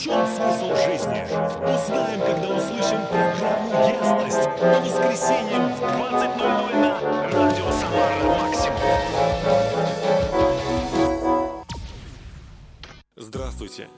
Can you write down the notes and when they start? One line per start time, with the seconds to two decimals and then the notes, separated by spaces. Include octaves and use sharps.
0.08 A#2 F3 A3
0.38 A#2 F3 A3
0.68 D#2 C#3 E3 G#3
0.98 D#2 C#3 E3 G#3
1.29 D#2 C#3 E3 G#3
1.59 D#2 C#3 E3 G#3
1.89 C2 C3 D#3 G3
2.19 C2 C3 D#3 G3
2.49 C2 C3 D#3 G3
2.79 C2 C3 D#3 G3
3.10 E2 C3 F3 G#3
3.39 E2 C3 F3 G#3
3.70 E2 C3 F3 G#3
3.99 E2 C3 F3 G#3
4.29 E2 C3 F3
4.60 E2 C3 F3
4.90 E2 C3 F3
5.20 E2 C3 F3
5.50 C#2 B2 G#3 B3
5.80 C#2 B2 G#3 B3
6.10 C#2 B2 G#3 B3
6.40 C#2 B2 G#3 B3
6.71 D2 C#3 F#3 A3 D4
7.00 D2 C#3 F#3 A3 D4
7.30 D2 C#3 F#3 A3 D4
7.61 D2 C#3 F#3 A3 D4
7.90 C#2 C#3 F3 A#3 D#4
8.21 C#2 C#3 F3 A#3 D#4
8.50 C#2 C#3 F3 A#3 D#4
8.81 C#2 C#3 F3 A#3 D#4
9.11 F2 C#3 E3 G3
9.42 F2 C#3 E3 G3
9.72 F2 C#3 E3 G3
10.01 F2 C#3 E3 G3
10.32 E2 C#3 F#3 B3 E4
10.62 E2 C#3 F#3 B3 E4
10.92 E2 C#3 F#3 B3 E4
11.21 E2 C#3 F#3 B3 E4